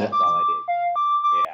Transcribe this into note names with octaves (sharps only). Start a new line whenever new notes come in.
D6
F5
D6
D6